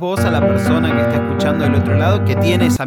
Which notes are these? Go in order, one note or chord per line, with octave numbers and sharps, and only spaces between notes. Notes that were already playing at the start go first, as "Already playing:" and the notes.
F#2 A#2
G3
B3
A#2
A#2
G3
G#2 B3
G2
F#2
G2 A#2
A#2
G3
B3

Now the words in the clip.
vos a la persona que está escuchando del otro lado que tiene esa